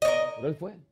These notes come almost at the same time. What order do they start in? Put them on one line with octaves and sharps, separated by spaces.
D#5 C#5 A#4